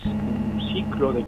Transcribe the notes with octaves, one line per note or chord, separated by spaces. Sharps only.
D2 G#2 G#3 A3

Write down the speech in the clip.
un ciclo de